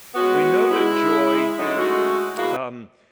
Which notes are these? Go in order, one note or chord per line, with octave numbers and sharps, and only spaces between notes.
G#3 B3 C#4 F#4
G#3 E4
D3 F#3 G#3 C#4 D#4
G#3 A3 F#4
B2 G#3 A#3 E4 F#4